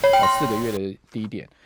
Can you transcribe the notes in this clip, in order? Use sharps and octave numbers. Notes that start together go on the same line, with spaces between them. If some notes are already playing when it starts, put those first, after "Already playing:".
C#5
G5
C6